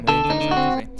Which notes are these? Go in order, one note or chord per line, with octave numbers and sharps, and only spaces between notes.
D3 A4
D3
D#4
D3
F#4
C4